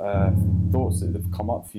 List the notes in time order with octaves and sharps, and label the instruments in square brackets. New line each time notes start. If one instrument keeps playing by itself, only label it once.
[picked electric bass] F#1 F2 G#2